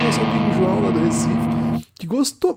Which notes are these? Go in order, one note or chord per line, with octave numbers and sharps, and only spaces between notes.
D#2 A2